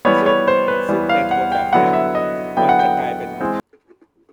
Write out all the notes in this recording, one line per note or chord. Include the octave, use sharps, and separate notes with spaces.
E3 G3 B3 C#5
C#5
C5
B4
E3 G3 B3
F5
F#5
G5
D3 F#3 B3 E4 F#5
E5
D#5
D3 F#3 B3 E4 G5
F#5
G5
E3 G#3 C4